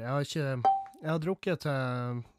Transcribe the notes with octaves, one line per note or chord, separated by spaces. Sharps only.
G5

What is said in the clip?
Jeg har ikke Jeg har drukket til